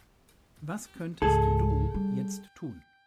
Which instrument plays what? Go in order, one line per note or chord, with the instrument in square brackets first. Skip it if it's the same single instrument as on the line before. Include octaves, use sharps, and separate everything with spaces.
[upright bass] C#2 G#2 [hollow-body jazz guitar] G#4 A4
[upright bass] G3